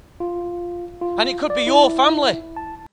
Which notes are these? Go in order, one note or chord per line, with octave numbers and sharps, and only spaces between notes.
F4
F4
D5
E4
A5